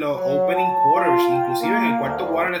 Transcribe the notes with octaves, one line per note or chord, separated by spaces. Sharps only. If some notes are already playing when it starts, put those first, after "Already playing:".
F#3
A5
F4
G5
A#3
D2